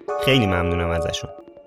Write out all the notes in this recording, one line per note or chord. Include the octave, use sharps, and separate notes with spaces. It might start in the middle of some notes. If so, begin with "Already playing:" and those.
G#4 D5 F#5 C#6 D#6